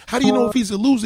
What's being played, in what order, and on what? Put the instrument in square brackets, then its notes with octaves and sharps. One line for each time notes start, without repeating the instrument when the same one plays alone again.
[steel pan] G#3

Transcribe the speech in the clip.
How do you know if he's a loser?